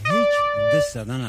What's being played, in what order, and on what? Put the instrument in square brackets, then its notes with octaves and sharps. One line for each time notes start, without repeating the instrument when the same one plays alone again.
[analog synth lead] D#5
D5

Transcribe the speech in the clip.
هیچ دست زدن